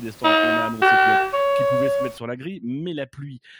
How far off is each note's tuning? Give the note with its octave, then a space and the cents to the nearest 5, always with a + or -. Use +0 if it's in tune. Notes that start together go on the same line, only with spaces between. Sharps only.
D#4 +40
G4 -45
C#5 +15